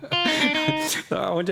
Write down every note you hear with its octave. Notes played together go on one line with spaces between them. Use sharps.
F4
D#4
D4
D#4